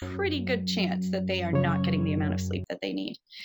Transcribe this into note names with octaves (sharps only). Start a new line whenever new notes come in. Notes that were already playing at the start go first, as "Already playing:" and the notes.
F#2
C#3 C#5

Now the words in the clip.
pretty good chance that they are not getting the amount of sleep that they need.